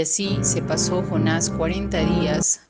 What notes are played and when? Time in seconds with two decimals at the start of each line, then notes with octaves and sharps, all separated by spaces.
0.22 B1 A#2 C#3 F#3 G3
0.64 A#1 A#2 D3 F3 G3 G#3
1.10 F2 A#2 G3 G#3
1.41 F1 C2 A2 G3
1.96 D2 B2 D3 F3 G#3 C#4